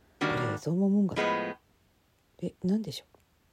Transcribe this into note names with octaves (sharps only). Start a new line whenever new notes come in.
D#3 G3 A#3 D4 F#4
A2 F3 G#3 B3